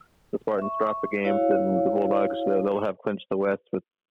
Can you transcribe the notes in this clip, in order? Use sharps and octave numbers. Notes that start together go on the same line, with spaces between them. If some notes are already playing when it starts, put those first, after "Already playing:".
E5 C#6
E4 F#4 C#5 F5